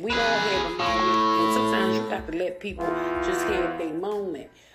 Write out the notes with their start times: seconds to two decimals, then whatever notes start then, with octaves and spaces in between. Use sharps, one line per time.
0.10 G#4 B4
0.80 A2
2.78 E2 F4